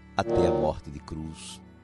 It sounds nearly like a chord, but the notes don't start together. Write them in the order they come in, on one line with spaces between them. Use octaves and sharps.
A#2 D#3 F#3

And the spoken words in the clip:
até a morte de cruz,